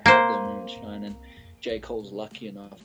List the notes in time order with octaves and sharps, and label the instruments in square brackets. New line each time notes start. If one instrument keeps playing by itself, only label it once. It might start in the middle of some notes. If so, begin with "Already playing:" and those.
[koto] A#3 C5